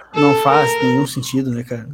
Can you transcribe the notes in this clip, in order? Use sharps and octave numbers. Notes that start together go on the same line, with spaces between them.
A4
A#4